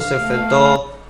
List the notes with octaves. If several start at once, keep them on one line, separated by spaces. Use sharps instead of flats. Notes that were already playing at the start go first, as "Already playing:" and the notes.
Already playing: F5
A3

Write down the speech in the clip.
se enfrentó